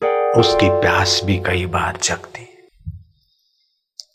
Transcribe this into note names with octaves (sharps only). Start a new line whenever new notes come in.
G#4 A#4 D5 F#5 G5
F4 F#4 A4 D5 G5 C6